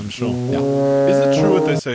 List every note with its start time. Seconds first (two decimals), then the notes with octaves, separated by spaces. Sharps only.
0.19 B2
0.49 C#3
1.37 D#3